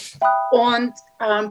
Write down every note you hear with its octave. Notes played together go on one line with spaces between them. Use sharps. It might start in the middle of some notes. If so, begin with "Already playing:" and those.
E5 G5 B5 D#6 F#6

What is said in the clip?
Und ähm,